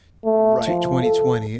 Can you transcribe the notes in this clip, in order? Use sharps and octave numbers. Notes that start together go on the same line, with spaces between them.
A3
F3
A4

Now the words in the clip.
Right. 2020.